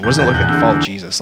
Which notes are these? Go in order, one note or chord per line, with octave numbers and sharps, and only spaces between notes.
E2 G6
E2 G6
E2 F#6
D3 E6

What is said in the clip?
What does it look like to follow Jesus?